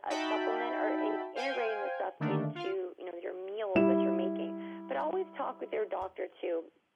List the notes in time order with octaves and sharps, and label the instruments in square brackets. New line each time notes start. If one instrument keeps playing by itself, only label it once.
[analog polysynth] D#4 F#4 E5 G5 A5 B5
C5 F5 G5 G#5
D3 D#3 A3 A#3 D4
F4 F5
[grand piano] G3 E4 E7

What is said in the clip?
a supplement or in integrating this stuff into you know your meals that you're making. But always talk with your doctor too.